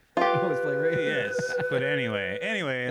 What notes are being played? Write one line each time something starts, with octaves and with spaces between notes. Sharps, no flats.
F4 G4 B4